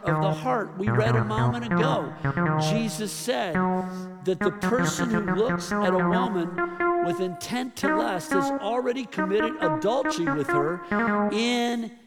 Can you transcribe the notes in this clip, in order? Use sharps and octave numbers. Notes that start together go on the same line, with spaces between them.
D#3
A#2
B2
B2
A#2
B2
F3
D#3
C#3
F3
D#3
F#3
G#3
F#3
F3
D#3
F3
F3
F#3
F3
G#3
F#3
F3
F#3
F4
F4
C#4
D#4
C#4
D#4
D#4
D#4
D#4
C#4
F4
G#3
A#3
G#3